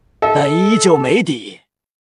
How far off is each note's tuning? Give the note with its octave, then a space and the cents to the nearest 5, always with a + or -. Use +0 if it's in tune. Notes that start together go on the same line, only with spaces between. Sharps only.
A4 -20 D#5 +45